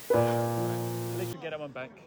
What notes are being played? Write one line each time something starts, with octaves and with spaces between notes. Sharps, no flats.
B4
A#2 D5
F3